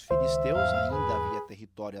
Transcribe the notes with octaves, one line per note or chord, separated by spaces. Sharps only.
C#2 D#3 C5 E5
E2 G#2 F5
G#4 B4